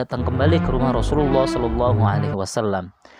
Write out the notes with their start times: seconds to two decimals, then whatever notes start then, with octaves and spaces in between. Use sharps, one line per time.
0.18 E2
0.31 F#2
0.47 F3
0.65 D1
0.79 B3
0.96 G1
1.17 F#3
1.31 E4
1.58 C2
1.71 F1
1.87 G#2
2.12 D3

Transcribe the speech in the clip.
datang kembali ke rumah Rasulullah Shallallahu Alaihi Wasallam